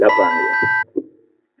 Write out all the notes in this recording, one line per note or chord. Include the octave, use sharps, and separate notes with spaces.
A5 B5 B6
G6
G6